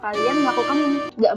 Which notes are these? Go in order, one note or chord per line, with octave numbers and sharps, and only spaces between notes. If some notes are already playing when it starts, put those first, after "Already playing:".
D#4 F4 D5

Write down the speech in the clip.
kalian melakukan yang gak